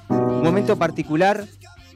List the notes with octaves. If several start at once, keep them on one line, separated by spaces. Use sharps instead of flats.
B2 G3 B3 D#4 F#4